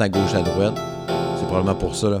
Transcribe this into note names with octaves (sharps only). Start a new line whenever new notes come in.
E2 C3 F3 A3 E5
D5
E5
E2 C3 F3 A3